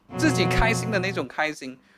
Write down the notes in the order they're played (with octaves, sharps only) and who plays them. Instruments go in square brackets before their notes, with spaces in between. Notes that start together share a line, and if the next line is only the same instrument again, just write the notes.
[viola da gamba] F2 B2 F#3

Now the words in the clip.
自己开心的那种开心。